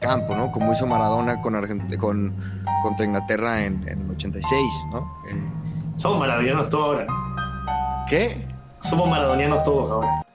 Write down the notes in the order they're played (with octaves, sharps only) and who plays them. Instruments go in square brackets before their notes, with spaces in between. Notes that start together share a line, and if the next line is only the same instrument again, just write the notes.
[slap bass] A1 G2 D3 [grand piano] D#5
[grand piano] F#5
D#5 G5
F#5 A5
[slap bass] G2 F#3 C4
[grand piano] G5 A#5
[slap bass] D#2 D3 F#3 A3
[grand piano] A5 C6
[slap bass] A1 G2 D#3
[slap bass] C2 C3 F#3 [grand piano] C6 D#6
[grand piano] D#6 G6
F#5 A5
[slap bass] D#2 D#3 G3 [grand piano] F#5
[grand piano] F#5
F#5
D#5 G5
G5 A#5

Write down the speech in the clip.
campo, ¿no? Como hizo Maradona con Argent- con contra Inglaterra en, en el 86, ¿no? Eh, Somos maradonianos todos ahora. ¿no? ¿Qué? Somos maradonianos todos ahora.